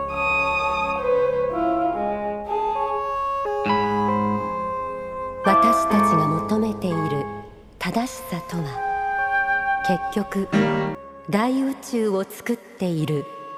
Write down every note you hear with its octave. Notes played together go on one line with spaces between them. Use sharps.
A5 D#6
B4 C5
E4 F4
G#3
G#4 A5
G#2 B5
E4 E5 F5 A5 D6 G6
G#2 A4 C#6 D6
G#4 C#6
G5
D#3 G3 A#3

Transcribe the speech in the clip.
私たちが求めている正しさとは結局大宇宙を作っている